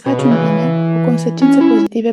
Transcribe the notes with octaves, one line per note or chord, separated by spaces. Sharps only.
B2
C#3
E3
C#4
E4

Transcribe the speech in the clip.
faci un bine cu consecințe pozitive